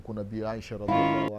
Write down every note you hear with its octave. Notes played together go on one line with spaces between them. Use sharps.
D#3 C#4 E4 F4 F5